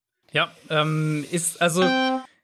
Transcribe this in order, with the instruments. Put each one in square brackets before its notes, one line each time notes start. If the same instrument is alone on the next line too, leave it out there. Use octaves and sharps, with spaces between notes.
[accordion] C4 [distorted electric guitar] G5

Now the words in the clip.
Ja, ja ähm, ist also